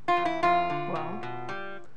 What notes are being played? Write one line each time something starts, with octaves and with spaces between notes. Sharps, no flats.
F4
F2
E4
F2 F4
D3
B2
B2
G3